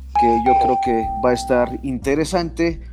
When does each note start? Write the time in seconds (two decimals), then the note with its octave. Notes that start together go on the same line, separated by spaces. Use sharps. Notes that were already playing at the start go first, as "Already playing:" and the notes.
0.15 G#5
0.46 G5